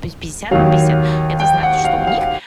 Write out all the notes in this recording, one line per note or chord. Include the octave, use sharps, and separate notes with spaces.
D#2 D#3 F#3 F5
G5
F#5
F5
F5